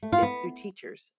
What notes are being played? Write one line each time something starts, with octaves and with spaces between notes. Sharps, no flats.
A3
F4
B3